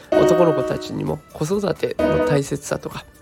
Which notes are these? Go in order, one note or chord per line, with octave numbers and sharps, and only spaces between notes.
D#4 F#4
B3 D#4
B3 D#4